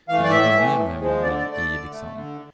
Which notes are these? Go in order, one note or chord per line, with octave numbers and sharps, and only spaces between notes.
E3 A3 F5
D5
A2 E5
E3 A3
A2
F3 G#3
D3 D5
D5
A3
D5
D3
A3
D3